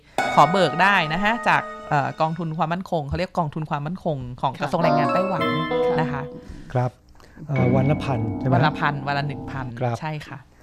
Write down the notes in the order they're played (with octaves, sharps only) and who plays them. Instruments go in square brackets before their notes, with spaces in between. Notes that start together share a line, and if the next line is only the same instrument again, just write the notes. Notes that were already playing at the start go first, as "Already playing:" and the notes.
[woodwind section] A3 D#5 [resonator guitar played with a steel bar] F#5
[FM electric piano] B2 D4 D#4 F4
C#5 E6
E2 D#3 E5 C6 A6
B3
[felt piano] G1 C2 C#7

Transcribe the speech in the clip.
ขอเบิกได้นะฮะจากเออกองทุนความมั่นคงเขาเรียกกองทุนความมั่นคงของค่ะกระทรวงแรงงานไต้หวันค่ะนะคะครับเอ่อวันละพันใช่ไหมวันฮละพันวันละหนึ่งพันครับใช่ค่ะ